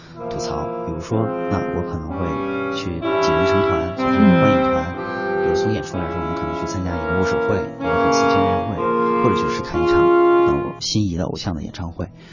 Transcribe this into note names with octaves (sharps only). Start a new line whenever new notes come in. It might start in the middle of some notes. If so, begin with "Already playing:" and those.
F3 A#3 E4
F3 G#3 C4
G2 G3 C#4
G2 G3 C#4 E4
C3 G3 C4
G2 F3 C4 G4
F3 G#3 C#4 E4
E3 A#3 C#4 E4 A#4
C#3 E3 A#3 C#4
C#3 F3 A#3
G#3 C#4 F4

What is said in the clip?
吐槽，比如说那我可能会去几人成团组织一个观影团，比如从演出来说，我们可能去参加一个握手会、一个粉丝见面会，或者就是看一场那我心仪的偶像的演唱会。